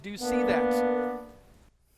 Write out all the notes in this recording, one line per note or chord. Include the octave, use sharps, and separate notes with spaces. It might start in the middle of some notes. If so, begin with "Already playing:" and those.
A#3 B3 D4